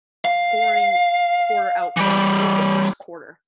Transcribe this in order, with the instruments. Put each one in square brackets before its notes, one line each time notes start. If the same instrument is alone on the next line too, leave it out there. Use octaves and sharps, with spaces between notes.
[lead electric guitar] F5
E3 G3